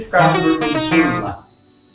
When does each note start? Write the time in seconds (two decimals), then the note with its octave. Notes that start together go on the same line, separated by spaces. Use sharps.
0.19 D#3
0.34 F#4
0.61 A#3
0.75 D#4
0.91 F3